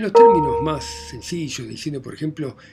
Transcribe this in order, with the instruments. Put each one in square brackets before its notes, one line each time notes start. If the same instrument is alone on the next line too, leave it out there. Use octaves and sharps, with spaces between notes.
[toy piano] A#4 A#5